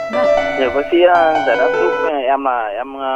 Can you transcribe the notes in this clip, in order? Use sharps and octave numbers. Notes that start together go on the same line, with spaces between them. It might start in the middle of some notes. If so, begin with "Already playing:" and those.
Already playing: E5
D5
E5
F#5
G5
F#5
B4
A4
B4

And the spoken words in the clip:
Vâng, Nhờ bác sĩ ờ, giải đáp giúp ờ, em là em